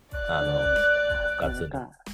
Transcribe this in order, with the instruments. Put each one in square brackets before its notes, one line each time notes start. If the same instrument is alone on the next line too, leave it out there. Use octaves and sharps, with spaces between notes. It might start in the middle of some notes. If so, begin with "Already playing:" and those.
[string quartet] D5 [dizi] F#6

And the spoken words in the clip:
あの、あ二つに